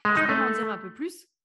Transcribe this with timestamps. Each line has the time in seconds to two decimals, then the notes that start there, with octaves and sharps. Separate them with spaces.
0.05 G#3
0.17 D#4
0.29 A3